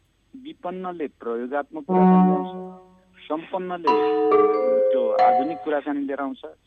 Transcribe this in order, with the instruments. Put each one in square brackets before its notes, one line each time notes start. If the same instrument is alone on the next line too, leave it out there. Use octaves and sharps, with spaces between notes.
[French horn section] F#3
[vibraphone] D#4 A4 F#5 [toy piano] B5
[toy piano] G#4
[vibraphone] C5
[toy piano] F#5